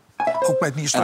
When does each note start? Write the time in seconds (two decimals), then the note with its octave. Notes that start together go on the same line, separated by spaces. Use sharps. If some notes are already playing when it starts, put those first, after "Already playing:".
0.20 G#5
0.27 E5
0.34 B5
0.42 C5